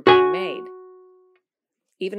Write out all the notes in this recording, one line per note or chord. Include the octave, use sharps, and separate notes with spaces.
F#4 G#5